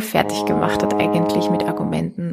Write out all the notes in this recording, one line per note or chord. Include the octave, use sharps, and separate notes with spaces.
G#2
G#2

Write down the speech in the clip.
fertig gemacht hat eigentlich mit Argumenten